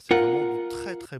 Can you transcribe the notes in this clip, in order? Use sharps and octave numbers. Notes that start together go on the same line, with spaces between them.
F4 A#4 F#5